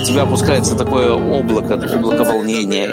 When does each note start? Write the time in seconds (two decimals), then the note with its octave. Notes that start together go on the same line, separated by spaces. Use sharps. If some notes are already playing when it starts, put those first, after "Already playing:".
Already playing: G#2 C3
0.10 F3
0.20 A4
0.24 F1 G#4
0.41 E2
0.55 A3
0.71 C4
0.87 C3 G#4
1.02 F3 F4
1.18 A3 C4
1.34 E4
1.49 C2
1.64 B2
1.80 D4
1.96 B2
2.11 B2 D4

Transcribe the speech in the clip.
тебя опускается такое облако, облако волнения,